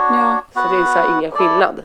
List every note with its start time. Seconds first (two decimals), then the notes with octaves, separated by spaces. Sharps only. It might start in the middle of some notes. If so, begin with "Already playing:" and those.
Already playing: D4 F#4 C#5
0.55 B3 F#4 B4 F#5
1.35 E4 A4 D5